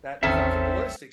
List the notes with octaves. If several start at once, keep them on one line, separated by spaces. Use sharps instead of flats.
A1 E2 D#3 C4 C#4 A4 E5